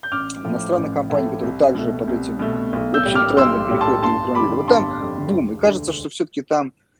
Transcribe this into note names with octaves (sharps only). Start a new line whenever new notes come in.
G6
A1 D6 F6
A2 F3 A3
A1
A2 F3 A3
C2
B2 A3
C2
B2 A3
B1
E6 G6
A2 G3
D6 F6
B1 C6 E6
A2 G3
A5 C6
G1 A5 C6
F2 D3 G3 B5 D6
G1 A5 C6
F2 D3 G3
E1
D2 D3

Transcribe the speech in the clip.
иностранных компаний, которые также под этим как бы, общим трендом переходят на электромобили. Вот там бум, и кажется, что все-таки там